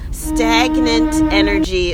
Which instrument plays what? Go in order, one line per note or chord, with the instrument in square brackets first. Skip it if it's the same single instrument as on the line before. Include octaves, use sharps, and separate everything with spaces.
[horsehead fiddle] D#4